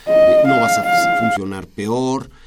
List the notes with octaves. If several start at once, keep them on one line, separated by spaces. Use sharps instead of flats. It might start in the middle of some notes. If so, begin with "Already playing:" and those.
D#5
F5
F5